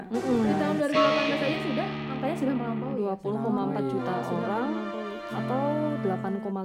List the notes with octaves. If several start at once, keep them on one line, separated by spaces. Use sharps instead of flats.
A2 F#4 G4
D2 D#4 D#5 C#6 E6
D#4 F4 D5
C3 A3